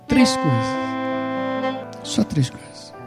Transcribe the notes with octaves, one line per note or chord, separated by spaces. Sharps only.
D4
C4
C4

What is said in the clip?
Três coisas. Só três coisas.